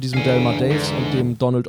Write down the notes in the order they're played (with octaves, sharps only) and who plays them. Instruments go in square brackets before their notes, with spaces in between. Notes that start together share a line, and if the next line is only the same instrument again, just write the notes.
[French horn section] E2 D3 [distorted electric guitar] F5 G#5
[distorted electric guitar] G#2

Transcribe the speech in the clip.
diesem Delmar Daves und dem Donald